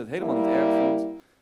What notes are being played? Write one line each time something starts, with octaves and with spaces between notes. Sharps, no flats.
G3 A#3 E4